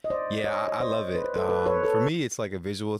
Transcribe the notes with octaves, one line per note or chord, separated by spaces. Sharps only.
D#5
C5 D5
C#5 D#5
D#5
C5 D5
B4
C5
A4 B4
A4 B4
B4 C#5
A4 B4